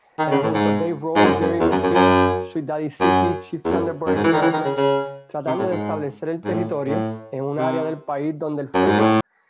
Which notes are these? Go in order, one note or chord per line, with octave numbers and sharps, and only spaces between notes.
D#3
C#3
A2
G#2
G#2
F#2
F#2
E2
F#2
F#2
F#2
F#2
E2
F#2
F#2
G#2
E3
D#3
E3
D#3
C#3
C#3
C3
A2
G#2
G#2
A2
A2
C3
F#2
G#2
A2